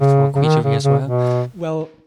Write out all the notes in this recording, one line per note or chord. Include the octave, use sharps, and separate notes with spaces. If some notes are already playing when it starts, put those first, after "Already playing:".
Already playing: C#3
C#3
D#3
C#3
C#3
B2